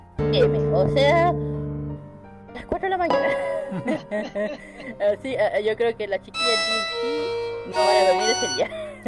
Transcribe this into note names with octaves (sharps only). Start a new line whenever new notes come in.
D2 D3 G#3 A#3 A4 A#4
C#5 B5
E5 E6
A#4
F#4 A#5
F#6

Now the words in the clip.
m, o sea a las 4 de la mañana. Así, ah, yo creo que las chiquillas de TXT no van a dormir ese día.